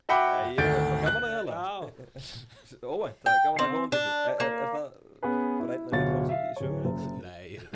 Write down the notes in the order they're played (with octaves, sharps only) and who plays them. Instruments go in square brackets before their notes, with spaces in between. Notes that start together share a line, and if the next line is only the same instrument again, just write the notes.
[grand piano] F#4 E5 F#5 G5 B5 D6
G#1 D2 A3 G6 A6 D7
F#6
[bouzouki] G5
C4
D4
A#3
[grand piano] B3 C#4 G#4 B4
E4
D1 B2 F4 C#5 A6
E5 F5
D1 C#5
F#1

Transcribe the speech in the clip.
Já, ég er bara gaman að ég hala Óvænt, gaman að koma er, er, er það bara einn af uppáhalds í, í sögur í alveg? Nei,